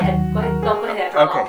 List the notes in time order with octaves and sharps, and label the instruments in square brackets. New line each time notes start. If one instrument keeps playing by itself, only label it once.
[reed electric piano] D#2 D#3 F#3 [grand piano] F#4
[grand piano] A#4
G#4